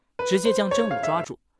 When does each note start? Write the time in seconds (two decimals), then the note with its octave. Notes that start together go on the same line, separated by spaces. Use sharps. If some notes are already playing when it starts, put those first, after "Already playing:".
0.19 B4
0.45 C5
0.71 C#5
0.91 F5
1.03 E5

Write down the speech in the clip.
直接将真武抓住，